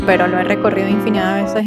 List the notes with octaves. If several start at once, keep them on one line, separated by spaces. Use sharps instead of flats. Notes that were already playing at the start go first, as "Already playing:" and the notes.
Already playing: A#2 G3 C4 D#4
D#4
C4
A#2
G3
E4
C#4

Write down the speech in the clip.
pero lo he recorrido infinidad de veces